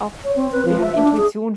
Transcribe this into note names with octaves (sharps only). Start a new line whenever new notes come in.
C#5
C4
B4
F3
E5
D4
G#4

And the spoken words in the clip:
auch, wir haben Intuition